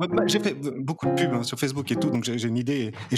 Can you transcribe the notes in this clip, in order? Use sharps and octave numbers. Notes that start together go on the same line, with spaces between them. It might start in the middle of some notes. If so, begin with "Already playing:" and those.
A#2 F3 G#3 E4
C#3 F3 C4 F4
E3 G3 C4